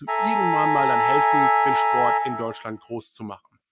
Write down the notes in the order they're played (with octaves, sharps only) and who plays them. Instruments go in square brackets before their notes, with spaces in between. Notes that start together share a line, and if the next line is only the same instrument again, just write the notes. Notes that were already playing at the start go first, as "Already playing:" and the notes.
[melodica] A4 E5 G#5 A#5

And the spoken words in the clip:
du irgendwann mal dann helfen, den Sport in Deutschland groß zu machen.